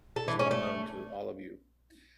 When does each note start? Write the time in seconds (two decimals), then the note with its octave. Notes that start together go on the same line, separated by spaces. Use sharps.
0.16 A4
0.28 E3
0.39 C#4
0.51 A3